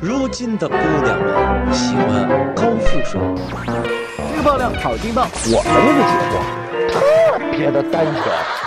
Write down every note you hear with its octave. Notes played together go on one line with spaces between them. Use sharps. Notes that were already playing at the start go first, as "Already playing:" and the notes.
F#4
E1
F6
G2
B5
B3
B2
B2
F#4
C#3
D#5
F#2
A#2
A#4
D2
G1
F#5
D#3 G3 D#4 F4
B2 C4
F3 A#4
D4 E4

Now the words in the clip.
如今的姑娘们喜欢高富帅。这个爆料好劲爆，我们这个节目特别的单纯。